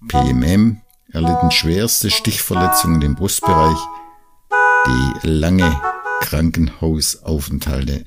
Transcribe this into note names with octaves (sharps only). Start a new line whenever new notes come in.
B3
B3
A3
D#4 F#4
E4 G#4
G#4 B4
G#4 B4
F#4 A4
G#4 B4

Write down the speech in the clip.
PMM erlitten schwerste Stichverletzungen im Brustbereich, die lange Krankenhausaufenthalte